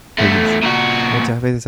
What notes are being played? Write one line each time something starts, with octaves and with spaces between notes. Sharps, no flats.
E2 A3
A#2 F#4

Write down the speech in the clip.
feliz. Muchas veces